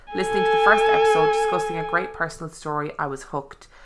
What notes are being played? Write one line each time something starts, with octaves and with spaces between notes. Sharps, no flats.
A4 G#5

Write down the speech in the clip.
Listening to the first episode discussing a great personal story, I was hooked.